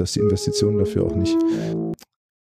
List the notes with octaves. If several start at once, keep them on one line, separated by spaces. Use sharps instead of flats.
G#4
A3
E4
A1